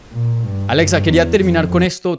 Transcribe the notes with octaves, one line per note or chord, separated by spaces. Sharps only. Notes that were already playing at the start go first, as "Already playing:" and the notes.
A#2
G2
G2
E2
F2